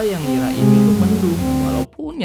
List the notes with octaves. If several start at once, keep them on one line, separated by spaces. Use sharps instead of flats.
C4
C3 G#3
F#2
D2 C4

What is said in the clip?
yang ngira ini tuh mendung, walaupun